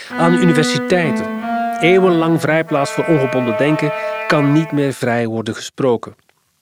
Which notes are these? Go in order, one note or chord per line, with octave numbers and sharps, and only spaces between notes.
B3
A3
A#3
E3
A3 D#5